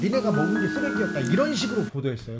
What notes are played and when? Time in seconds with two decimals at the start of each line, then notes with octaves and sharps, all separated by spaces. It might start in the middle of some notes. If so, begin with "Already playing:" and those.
Already playing: A#2
0.13 G#3 D#6
0.34 D#4 F#6
0.55 D#4 G#6
0.76 G#3 F#6
0.86 F6
0.96 F3 F#6
1.19 A#2
1.40 A#2
1.61 G#3 F6